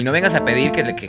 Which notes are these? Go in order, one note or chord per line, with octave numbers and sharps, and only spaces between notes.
D#2 A3 D#4
F4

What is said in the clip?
Y no vengas a pedir que, que-